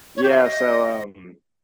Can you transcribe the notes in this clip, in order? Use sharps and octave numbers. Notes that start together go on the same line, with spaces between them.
C#5
G4
F5
E5
D#5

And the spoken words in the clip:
Yeah, so um,